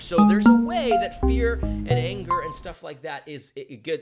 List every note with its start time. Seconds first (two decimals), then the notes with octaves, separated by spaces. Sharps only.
0.18 G#3
0.46 A#3
0.91 F5
1.23 C2
1.63 G#1
1.90 B2
2.31 C6